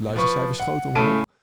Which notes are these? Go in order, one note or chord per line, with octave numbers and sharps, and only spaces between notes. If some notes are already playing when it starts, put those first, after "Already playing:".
F3 B4 C#6
F#5
A2 C#3 A3 A5 D7 D#7